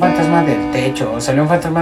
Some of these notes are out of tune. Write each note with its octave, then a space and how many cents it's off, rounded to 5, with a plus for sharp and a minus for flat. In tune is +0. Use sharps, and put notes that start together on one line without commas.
B3 +0 D4 +30